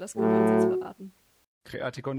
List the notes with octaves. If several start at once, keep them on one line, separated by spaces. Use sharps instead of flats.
A2 F#3 A3 G4
F#4